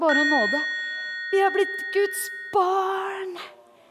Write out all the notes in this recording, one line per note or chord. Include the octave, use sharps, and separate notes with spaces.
F#6 A#6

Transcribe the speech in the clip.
bare nåde. Vi har blitt Guds barn.